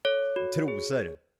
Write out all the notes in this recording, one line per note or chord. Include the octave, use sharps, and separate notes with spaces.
A4 C#5
F#4
G#4